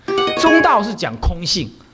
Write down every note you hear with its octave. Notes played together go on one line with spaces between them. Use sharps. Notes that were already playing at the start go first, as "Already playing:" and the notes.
G4
F#5
D#5
C#5
G#4